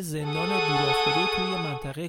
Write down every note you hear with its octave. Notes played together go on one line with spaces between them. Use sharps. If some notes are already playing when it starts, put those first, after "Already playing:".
G#4 A4 F#5 C#6 D#6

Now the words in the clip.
زندان دورافتاده توی یه منطقه